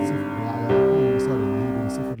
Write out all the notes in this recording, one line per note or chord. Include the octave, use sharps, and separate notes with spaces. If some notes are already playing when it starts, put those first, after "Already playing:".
Already playing: G#1 G2 D3
C2 C3 G3